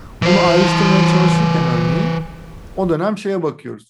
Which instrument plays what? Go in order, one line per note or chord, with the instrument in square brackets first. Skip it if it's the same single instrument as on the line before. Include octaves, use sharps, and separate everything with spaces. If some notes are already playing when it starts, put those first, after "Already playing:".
[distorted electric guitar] E3 C5